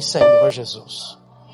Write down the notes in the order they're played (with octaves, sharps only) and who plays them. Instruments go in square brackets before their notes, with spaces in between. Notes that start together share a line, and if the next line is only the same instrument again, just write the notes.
[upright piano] D5